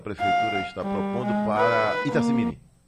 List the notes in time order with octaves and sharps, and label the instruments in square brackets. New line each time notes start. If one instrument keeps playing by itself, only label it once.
[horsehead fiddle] F5
G3
G#3
B4
A#3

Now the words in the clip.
Prefeitura está propondo para Itacimirim.